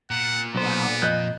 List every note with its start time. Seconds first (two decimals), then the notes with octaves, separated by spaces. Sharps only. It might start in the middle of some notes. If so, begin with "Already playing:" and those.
0.11 A#2 F#5
0.55 B1 B3 C5
1.02 F2 D#5 F#6 G6